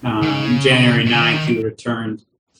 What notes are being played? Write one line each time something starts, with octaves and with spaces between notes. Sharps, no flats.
D#3
C#3
B2
C#3
D#3